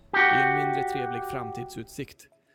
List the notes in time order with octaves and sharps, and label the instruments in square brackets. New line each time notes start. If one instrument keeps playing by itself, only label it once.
[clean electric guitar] F#4 G4